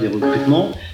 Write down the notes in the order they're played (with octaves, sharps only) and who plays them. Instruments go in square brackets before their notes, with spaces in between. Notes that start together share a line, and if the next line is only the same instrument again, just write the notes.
[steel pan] C#4 G#4